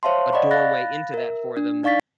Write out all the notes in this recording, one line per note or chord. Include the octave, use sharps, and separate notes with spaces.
C5 C#5 E5 F5 A5 C6
D5 D#5 F#5 B5 C#6
F5 B5 F#6 A6 A#6
A#4 E5
D4
D#4 D5 F5 C#6 A6 B6